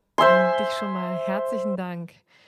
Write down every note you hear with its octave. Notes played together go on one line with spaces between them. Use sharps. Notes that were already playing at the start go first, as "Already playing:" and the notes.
C5 E5 G#5 C6